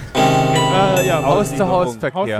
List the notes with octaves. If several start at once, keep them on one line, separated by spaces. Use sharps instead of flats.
C3 D#3 G#3 C#4
B5
A5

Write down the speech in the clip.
Okay, äh, ja. Haus-zu-Haus-Verkehr.